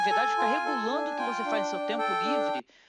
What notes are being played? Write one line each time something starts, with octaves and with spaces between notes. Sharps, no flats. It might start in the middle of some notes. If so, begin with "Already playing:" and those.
Already playing: G#5
A4
F4
A4
D4
F4 G5
D4
D4
A4 G5
D4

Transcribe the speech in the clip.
verdade fica regulando o que você faz em seu tempo livre,